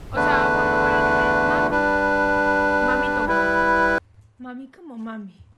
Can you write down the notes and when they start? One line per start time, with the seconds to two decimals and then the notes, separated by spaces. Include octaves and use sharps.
0.15 E2 D3 A3 D4 B4
1.70 G3 D4 B4
3.25 G3 E4 B4